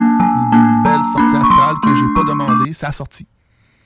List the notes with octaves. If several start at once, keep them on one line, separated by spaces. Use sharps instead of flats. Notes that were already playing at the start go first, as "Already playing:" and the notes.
Already playing: F#3 A#3 D4 G#5 A5
F#3 G#5
A#3 D4 A5
F#3 A#5
A#3 D4 B5
C#6
F#3 C6
A3 D4 C6
F#3 C#6
A3 D6